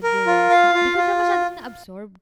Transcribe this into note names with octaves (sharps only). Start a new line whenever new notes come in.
A#4
F4
F5
F4
F4